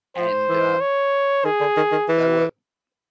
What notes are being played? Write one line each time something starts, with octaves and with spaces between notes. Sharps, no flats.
F3 C5
E3
C#5
D#3 G#4
D3
D#3
D#3
E3